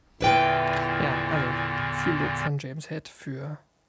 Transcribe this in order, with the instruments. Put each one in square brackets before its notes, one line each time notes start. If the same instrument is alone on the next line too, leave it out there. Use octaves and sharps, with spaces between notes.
[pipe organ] E2 A#2 D3 [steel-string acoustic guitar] E4 B4 G5